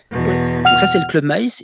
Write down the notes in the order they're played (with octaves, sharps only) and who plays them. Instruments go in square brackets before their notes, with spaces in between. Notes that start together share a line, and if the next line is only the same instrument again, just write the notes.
[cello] E2 B2
[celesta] F#5 F6 F7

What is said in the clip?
Ouais. Donc ça, c'est le Club Maïs.